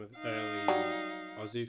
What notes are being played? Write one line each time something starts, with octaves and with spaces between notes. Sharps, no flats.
D#4 F5
F#3 G3